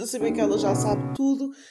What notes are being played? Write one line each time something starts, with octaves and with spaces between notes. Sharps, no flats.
D#2 D#3
D#3
C#3
B2
C#3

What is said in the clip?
a saber que ela já sabe tudo